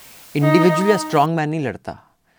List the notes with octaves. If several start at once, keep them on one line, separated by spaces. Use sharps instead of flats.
D#4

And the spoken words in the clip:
इंडिविजुअल या स्ट्रांग मैन नहीं लड़ता।